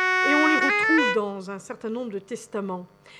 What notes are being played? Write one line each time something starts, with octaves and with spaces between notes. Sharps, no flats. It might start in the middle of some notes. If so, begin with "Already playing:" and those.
Already playing: F#4
F#4
G#4
A4
B4